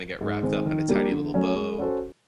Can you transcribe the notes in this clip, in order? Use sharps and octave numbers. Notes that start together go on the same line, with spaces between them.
G#2
D#3 G#3 C4
D#3
G3 A#3 D4 G4
D3
F#3 A3 C#4
G#3
C#4 F#4 A4 C5